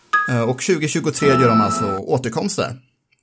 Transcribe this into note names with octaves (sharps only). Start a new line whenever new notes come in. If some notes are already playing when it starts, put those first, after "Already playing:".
D#6 G#6
E2 F3 A3 E6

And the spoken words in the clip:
Uh, och 2023 gör de alltså återkomster.